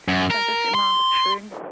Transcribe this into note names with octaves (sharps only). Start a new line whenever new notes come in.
F#2
A#4
C6